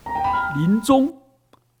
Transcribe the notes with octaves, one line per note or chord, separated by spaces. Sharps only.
A#5
G5
B5
F6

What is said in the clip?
临终